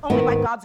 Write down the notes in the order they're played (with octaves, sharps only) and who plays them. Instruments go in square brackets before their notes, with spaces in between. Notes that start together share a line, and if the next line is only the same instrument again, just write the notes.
[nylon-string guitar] G#2 D#3 B3